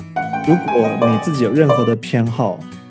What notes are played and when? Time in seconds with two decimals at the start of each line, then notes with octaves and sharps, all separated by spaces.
0.16 F#5
0.33 G5
0.50 G5
0.68 G#5
0.84 D#5
1.02 D5
1.69 D5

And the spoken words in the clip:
如果你自己有任何的偏好，